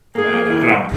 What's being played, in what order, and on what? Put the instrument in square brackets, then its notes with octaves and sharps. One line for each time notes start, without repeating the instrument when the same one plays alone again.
[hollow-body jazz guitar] A#3 [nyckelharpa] G#4
[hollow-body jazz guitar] A#3
E4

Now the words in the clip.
Trump.